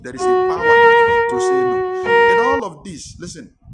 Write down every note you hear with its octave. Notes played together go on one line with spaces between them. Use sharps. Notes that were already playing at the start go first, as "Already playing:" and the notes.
F#4
A#4
F#4
A#4